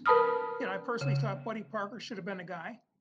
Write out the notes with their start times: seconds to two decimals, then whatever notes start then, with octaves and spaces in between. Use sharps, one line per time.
0.06 A#4 B4 A5 B5 D#6 F6
1.01 C#3